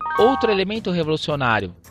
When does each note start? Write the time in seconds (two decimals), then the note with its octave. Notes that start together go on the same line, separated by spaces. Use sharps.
0.01 D#6
0.06 A#5
0.10 G6
0.15 C#6
0.20 G5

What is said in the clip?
outro elemento revolucionário.